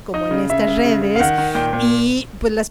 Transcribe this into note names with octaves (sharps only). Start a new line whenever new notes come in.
D#4 D#5
C#3
C#3 E5
C#3
C#3
C#3
F5
D#3 F#5
D#3
A#2 G5
A#2